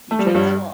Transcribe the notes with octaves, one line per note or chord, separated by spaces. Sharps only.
A3
G3
F3
G2 G3